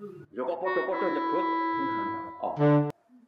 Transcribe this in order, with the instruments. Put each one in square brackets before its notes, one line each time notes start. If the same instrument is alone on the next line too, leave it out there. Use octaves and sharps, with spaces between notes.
[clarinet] F#4
E4
[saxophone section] D3